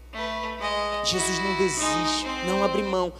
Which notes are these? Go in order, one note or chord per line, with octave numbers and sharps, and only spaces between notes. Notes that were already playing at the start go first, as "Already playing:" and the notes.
A3 B4
G#3 D#5
E4 F#4
G#3 D#4
C4 C5